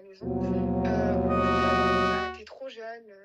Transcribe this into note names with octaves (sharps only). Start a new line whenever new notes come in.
D#2 B2 F3 F#3
F#4 D#5